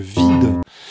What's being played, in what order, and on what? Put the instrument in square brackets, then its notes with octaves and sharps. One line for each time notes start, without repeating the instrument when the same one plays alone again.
[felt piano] F2